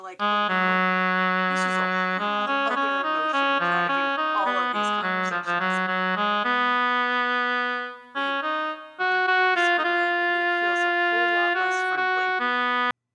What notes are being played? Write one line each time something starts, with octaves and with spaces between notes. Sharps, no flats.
G#3
F#3
G#3
C#4
B3
C#4
D#4
C#4
F3
C#4
D#4
B3
G#3
F#3
F3
F3
F#3
F#3
G#3
B3
C#4
D#4
F#4
F#4
F4
D#4
F4
F#4
F#4
B3